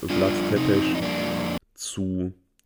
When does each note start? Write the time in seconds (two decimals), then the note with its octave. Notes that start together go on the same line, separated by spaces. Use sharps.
0.10 G3 D4 F4
0.33 F2
0.56 C3 C4 D#4
0.79 F2
0.95 D#4
1.02 G3 A#3 D4
1.25 F2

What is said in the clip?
Vlad Tepes, zu